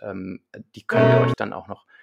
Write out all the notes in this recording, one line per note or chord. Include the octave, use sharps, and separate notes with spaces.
B2 A3 C#4 A#4